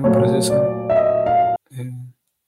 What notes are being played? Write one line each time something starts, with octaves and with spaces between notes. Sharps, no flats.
A#2 F#3 A3 C#5
D5
E5
D#5
F5